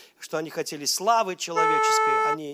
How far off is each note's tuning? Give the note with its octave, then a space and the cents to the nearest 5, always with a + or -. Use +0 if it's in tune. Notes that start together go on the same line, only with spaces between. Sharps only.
A4 -10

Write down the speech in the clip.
что они хотели славы человеческой, они